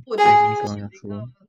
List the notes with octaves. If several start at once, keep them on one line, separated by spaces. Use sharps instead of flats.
G#4